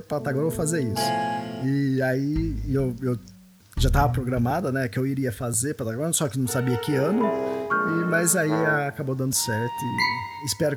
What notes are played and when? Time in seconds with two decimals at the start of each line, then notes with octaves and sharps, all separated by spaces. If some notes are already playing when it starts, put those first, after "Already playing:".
0.20 B2 A3
0.97 A2 F3 G#5
2.36 G#1
2.79 F#3
3.77 D#1
4.01 B2
4.37 F#2
6.47 A4 A#4 F#5
6.89 C2 G#4
7.21 C4 E5 B5
7.70 A#1 G#3 A4 D#5 C#6 F6 G6
8.49 E2 A2
9.39 A#5
9.98 B5 C7 C#7